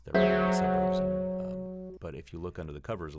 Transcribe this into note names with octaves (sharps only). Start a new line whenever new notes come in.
F#3 G#4 C5 E5